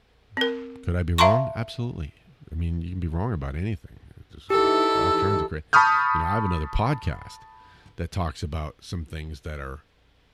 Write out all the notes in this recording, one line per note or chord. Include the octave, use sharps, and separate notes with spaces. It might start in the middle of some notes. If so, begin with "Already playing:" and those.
C4 A#4
E5 F5 A5 A#5 C6 C#6
E3 D#4 E4 G4 A4 E6
A5 B5 C#6 D#6 F6 G6